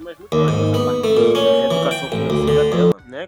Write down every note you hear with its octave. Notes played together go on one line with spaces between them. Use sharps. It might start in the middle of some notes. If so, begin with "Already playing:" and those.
D#2
G#2
B3
A3
A#2
C#4
E3
G5
A1
D2
D3
F2